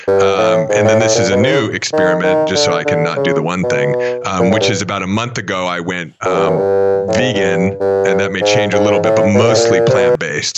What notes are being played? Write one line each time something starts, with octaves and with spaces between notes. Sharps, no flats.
G2
A2
G#2
A2
A2
A#2
B2
C3
C#3
D#3
D#3
D3
D3
C#3
B2
A#2
A2
G2
F#2
G2
F#2
G2
A2
G#2
G2
G2
G#2
G#2
G#2
A2
B2
A#2
A2
A#2
C3
B2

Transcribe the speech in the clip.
Um, and then this is a new experiment, just so I can not do the one thing, um, which is about a month ago. I went um, vegan and that may change a little bit, but mostly plant based.